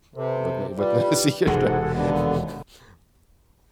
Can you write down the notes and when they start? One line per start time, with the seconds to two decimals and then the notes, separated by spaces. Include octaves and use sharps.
0.16 C3 A4 B4 C5
0.77 G3 F4 B4
1.47 E1 G#2 C3 G#3 G#4 A4 F#5
1.95 D#2 D3 B3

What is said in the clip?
Ich wollte nur, ich wollte nur sicherstellen.